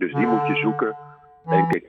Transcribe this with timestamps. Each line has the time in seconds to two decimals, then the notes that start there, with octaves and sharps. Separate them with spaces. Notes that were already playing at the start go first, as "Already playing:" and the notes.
0.14 D3
1.47 E3